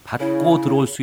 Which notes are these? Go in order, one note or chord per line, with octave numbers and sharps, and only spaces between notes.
C#3 E4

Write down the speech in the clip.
받고 들어올 수